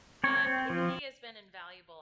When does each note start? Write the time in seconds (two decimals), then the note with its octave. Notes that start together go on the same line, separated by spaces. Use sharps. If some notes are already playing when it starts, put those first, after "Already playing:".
0.24 C4 C#5
0.47 C4
0.70 F3